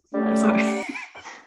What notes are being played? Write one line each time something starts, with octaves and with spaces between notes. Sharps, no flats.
G3 A3 C#4